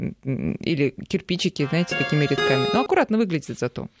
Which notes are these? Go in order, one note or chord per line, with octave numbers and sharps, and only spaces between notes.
A#3 C4
A#3 C#5 F5
G#4 F5 D#6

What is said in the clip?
или кирпичики, знаете, такими рядками. Но аккуратно выглядит зато.